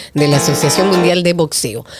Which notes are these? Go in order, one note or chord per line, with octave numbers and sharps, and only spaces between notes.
C4
E3 F3 A3 G#4
D3
G#4 A4 B4 D#5 G5
D#4 F#4 C5 D5
G3 A3 A#3 C4 D#4 F#4